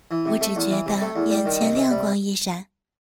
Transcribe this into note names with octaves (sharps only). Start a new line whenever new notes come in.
E3
C3
A3
E2
E3
C3
A3
E2
G3
D#3
C3
C3
G3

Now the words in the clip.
我只觉得眼前亮光一闪，